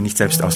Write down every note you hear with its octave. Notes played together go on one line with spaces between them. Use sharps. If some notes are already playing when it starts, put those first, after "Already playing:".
D#3
E3